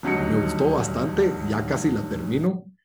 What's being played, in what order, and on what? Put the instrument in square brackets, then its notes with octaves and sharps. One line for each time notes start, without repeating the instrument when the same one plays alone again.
[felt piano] D#1 D2 F#3 D#4 C#7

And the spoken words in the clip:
me gustó bastante, ya casi la termino.